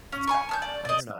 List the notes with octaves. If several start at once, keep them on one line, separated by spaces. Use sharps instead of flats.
C#4
G#5 B5 C#6
A5 F6 G6
D5
D5 D#5